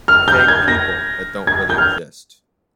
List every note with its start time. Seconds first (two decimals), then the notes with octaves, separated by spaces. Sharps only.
0.08 F6
0.28 G6
0.48 G#6
0.68 A#6
1.47 G#6
1.70 G6
1.78 F6